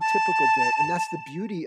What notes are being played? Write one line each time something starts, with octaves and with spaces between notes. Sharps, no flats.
A5